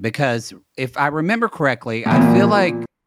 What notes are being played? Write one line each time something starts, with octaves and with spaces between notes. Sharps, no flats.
A2
E2
A#2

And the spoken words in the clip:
Because if I remember correctly, I feel like